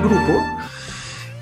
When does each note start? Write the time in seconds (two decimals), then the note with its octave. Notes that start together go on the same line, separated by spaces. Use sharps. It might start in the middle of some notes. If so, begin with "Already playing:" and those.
Already playing: E2 D3 G3 A#3
0.09 A5